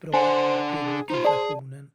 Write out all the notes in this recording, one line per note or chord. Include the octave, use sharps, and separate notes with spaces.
D4 C5 F#5 G#5
G#4
D#4 F4 C5
G#4 D5 A5